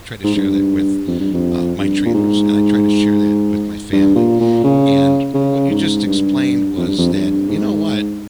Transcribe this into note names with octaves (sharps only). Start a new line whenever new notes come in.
G#2
G2
F2
G2
F2
G2
A#2
G#2
G2
A#2
A#2
C#3
C#3
G#2
G2
F2
G2
F2
G2
G#2